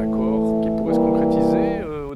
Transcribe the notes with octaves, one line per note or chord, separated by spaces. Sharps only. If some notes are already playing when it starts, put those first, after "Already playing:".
Already playing: A2 E3 A3
E3 G3 A#3